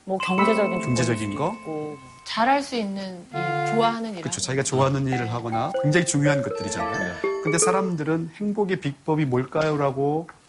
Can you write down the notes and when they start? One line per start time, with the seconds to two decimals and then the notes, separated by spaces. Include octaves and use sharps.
0.20 C6 E7
0.38 A3 C4 G4 B5 E6 C#7
3.34 D3 F4 F5
5.12 F#5
5.52 G5
5.74 C5
6.26 C#5
6.51 A#4
6.79 F5
7.01 D#5
7.24 G4
7.47 G#4
7.62 A4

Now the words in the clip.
뭐 경제적인 경제적인 거? 있고. 잘할 수 있는 일, 좋아하는 일. 그렇죠. 자기가 좋아하는 일을 하거나 굉장히 중요한 것들이잖아요. 근데 사람들은 행복의 비법이 뭘까요?라고